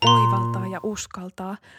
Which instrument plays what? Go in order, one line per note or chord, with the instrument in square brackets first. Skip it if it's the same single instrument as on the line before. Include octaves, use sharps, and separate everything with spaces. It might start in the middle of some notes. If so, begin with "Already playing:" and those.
[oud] A#2 [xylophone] A#5 C6